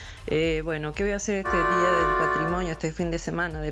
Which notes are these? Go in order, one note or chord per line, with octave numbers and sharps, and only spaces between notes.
A3 F4 F#4 D5